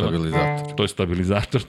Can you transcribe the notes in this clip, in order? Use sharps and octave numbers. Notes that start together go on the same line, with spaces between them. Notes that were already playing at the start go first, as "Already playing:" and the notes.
D3